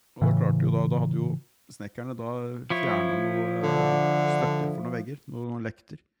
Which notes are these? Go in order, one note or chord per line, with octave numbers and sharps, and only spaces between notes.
A2 C#3 E3
F3 E4 C#5
D3